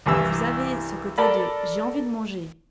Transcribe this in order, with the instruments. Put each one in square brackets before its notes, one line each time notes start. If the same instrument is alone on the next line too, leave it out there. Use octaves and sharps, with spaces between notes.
[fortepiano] C2 G2 E3 E4 E6
A4 A#4 D5 B5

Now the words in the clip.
vous avez ce côté de j'ai envie de manger,